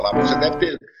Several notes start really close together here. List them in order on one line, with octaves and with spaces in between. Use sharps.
B2 D3 C4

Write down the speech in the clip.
lá. Você deve ter.